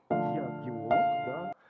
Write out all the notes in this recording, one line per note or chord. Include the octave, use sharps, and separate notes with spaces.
D3 F3 A3 D4 F5
F5